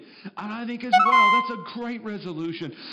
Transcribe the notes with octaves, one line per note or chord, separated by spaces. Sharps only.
F#5
E6
C#6
C6